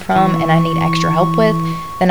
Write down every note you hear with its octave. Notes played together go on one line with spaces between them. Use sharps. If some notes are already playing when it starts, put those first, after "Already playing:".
E3 C#6